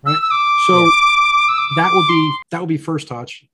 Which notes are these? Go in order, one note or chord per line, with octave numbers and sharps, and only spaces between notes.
E6
E6
D6
E6
D6
D6
C6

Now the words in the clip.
Right. So yeah that would be that would be first touch.